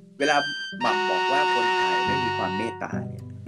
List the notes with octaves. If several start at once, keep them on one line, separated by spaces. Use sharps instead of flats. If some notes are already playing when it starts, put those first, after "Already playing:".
G6
F#4 A#5